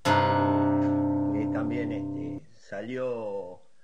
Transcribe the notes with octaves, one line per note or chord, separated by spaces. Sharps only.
G2 C3 D4 D#4